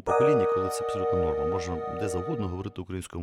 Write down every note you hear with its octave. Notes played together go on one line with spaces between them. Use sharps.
A#4 D5 D#5 F#5 G#5 D#6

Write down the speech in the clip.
поколінні, коли це абсолютно норма. Можна де завгодно говорити українською